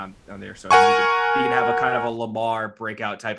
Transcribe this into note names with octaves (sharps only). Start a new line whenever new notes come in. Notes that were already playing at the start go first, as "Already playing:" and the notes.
A#4 F#5 G#5 C#6